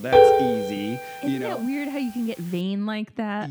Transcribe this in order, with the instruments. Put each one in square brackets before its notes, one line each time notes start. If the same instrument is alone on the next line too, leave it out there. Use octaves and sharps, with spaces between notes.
[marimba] G#4 A4 B4 [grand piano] G5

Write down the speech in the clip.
That's easy. Isn't you know, it weird how you can get vain like that?